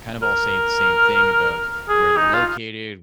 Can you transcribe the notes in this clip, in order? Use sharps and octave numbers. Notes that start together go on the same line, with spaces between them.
A#4
G#4
D#4
F4